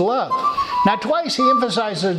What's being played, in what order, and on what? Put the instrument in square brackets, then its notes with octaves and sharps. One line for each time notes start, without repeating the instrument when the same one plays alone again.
[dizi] C6
D6
C#6
B5
D6